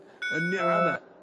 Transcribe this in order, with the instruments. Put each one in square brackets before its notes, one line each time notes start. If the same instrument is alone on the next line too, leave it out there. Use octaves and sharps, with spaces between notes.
[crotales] F#6 C#7
[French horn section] F3 [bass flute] E5 [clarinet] E6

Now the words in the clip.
النعم